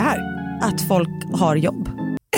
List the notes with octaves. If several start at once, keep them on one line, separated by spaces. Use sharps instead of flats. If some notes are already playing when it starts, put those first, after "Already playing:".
Already playing: E2 C#3 F#3 A3 F5
F#5
G#5
G2 D#3 F#3 A5
A#2 F3 G#3 C4
E3 G#3 C4 D#4 A5